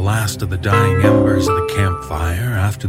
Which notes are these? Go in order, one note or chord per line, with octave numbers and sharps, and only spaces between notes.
C3 A#4 C6 E6 G#6 B6
C#4 D#4 F#4 C5 C#5
A4 D6 E6